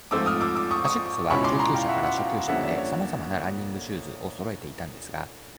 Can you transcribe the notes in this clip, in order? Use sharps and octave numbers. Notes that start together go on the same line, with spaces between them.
G#2 F3 A3 C4 D6 E6
D#6 F6
D6 E6
D6 E6
C#6 D#6
C#6 D#6
C#2 B2 G#3 C#4 E4 B5 C#6
C6 D6
A#5 C6
F5 G5
E5 F#5
E5 F#5
F5 G5
F2 D3 G3 A#3 C#4 E5 F#5
D5 E5
C#5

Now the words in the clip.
アシックスは上級者から初級者まで様々なランニングシューズを揃えていたんですが、